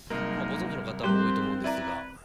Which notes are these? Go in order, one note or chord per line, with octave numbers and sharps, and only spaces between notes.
C2 F#3 G#3 A#3 D#4 A#4
F3 G3 C4 F4 G4 A#4 C5 F#6
E4 B4 D5 A#5